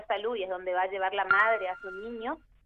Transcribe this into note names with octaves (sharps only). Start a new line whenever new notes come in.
F6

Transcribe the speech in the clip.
de salud, y es donde va a llevar la madre a su niño